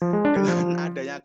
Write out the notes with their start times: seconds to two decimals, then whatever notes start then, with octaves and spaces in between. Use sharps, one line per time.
0.01 F3
0.13 G#3
0.25 D4
0.36 G3
0.48 F3